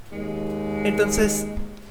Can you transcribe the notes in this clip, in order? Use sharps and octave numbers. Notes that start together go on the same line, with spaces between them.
D#2 G#3